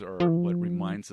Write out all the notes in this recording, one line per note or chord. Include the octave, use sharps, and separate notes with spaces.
F3
E3
F3